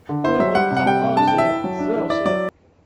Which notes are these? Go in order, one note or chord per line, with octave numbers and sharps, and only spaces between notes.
D3
E4 C5
F#3 E5
G3 F#5
C3
F#5
G3 G5
C3
D4 A5
G5
E3 E5
E4
F#3
D4
E3
E4 D5
F#3 D5